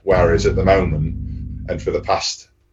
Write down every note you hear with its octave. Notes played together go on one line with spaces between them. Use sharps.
G1 C#2